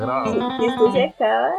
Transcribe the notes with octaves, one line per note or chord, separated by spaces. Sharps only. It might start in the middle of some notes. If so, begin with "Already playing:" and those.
Already playing: C4
A3
A#3
B3
C4
B3
C4
B3
G3
F#3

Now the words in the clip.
grabado. Si, si esto se acaba,